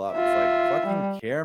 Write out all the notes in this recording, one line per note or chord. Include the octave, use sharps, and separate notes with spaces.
F4 E5
G3